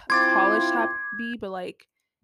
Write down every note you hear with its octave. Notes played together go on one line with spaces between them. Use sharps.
C4 E4 F4 C6 D6 G#6 A6